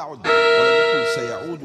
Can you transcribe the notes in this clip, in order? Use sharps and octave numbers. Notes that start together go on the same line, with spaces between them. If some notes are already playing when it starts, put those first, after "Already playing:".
A#4 E5